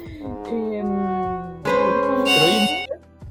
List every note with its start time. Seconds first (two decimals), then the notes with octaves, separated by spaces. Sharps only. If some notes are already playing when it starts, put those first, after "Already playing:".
0.21 G#2
0.80 F#4
1.65 G#3 C#4 B4 C5
2.27 F#5 F7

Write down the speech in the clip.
Em, ¿De qué estamos Pero hoy en- hablando?